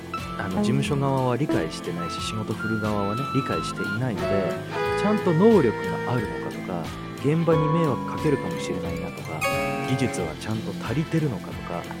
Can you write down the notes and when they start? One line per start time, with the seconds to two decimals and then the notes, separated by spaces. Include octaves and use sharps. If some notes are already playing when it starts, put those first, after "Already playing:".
0.14 E6
0.57 G#3
1.49 E4
1.98 E6
2.59 F6
2.97 E6
3.77 F6
4.15 F#3 E5
4.69 G#4 B4
5.25 A#4
7.51 C#4 B4 C#6
9.42 C#3 C#5 G5 C#6 D#6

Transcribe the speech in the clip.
あの事務所側は理解してないし仕事振る側はね理解していないのでちゃんと能力があるのかとか現場に迷惑かけるかもしれないなとか技術はちゃんと足りてるのかとか